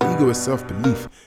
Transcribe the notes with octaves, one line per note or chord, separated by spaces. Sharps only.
G2 B2 B3
A#3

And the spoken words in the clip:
Ego is self belief.